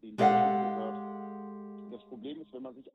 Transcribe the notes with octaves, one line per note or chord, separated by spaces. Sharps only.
G#3 G4 A4 D5 F5 F#5